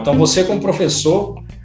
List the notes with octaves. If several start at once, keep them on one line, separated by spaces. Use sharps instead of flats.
G2 D3 C4
C#4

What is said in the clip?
Então, você como professor,